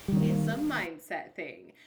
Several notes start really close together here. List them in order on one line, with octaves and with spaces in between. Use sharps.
G3 D#3 C#4 A#3